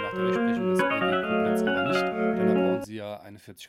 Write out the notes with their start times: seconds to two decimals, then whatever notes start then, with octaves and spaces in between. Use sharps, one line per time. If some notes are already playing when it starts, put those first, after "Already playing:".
Already playing: A#4 C5
0.13 F#3
0.36 A#3
0.56 F#3
0.79 C#4 B4 C#5
0.90 C#5 D#5
1.01 F#3 D#5 F5
1.12 E5 F#5
1.23 A3 D#5 F5
1.46 F#3
1.67 C#4 F#5
1.77 F5
1.86 F#3 E5
1.95 D#5 F5
2.12 A3
2.33 F#3
2.56 C#4